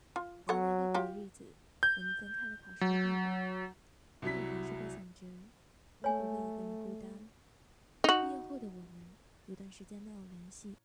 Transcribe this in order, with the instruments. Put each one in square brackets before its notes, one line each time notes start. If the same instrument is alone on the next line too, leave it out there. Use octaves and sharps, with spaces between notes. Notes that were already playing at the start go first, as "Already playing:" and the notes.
[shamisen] F4
[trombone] F#3 [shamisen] A4 C#5 F#5
[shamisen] F4 G4
[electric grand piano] G6
F#3
[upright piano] C2 F#3 E4 B6
[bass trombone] A3 [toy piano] C#5 G#5
[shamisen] D#4 F#4